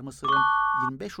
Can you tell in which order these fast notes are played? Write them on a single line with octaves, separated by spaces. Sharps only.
D6 C#6 F#6 A5